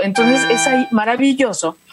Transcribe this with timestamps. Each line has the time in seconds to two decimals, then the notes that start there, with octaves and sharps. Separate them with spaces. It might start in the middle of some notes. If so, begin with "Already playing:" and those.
0.16 E3 G5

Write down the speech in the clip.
entonces es ahí maravilloso